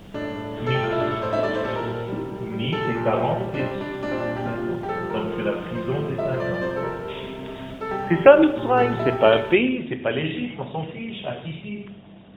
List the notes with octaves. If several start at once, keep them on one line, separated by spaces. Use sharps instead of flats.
A2 D4
A2
A2
A4
G4
A2 F4
E4
A2 D4
A4
A2 C5
E5
G3 D5
C5
A#2 A4
A#4
G3
G3
G3
G3
A#2 A4
A#2
G3 G4
G3
D4
G3 C4
G3 D4
A#2 D4
C4
D4
A#2
G4
A#2 F4
G3
G4
F3 A4
F3 A#4
F3
F3
F3 C5
A2
F3 E5
C5
F3 D5
D5
C3 C5
A4
G3 A#4
C3
C3
C3
C3
A4
G3 G4
G3
G3
A#2
G3 A4
G3 E4
G4
G3 A4